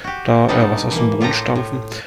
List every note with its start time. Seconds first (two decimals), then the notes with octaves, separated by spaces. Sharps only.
0.04 F#4 G4
0.48 B2 G3 D4 D#4 A4 A5
0.91 E3 A#3
1.21 A2 F4 G4 A4 A#5
1.55 A2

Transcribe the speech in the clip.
da äh, was aus dem Boden stampfen.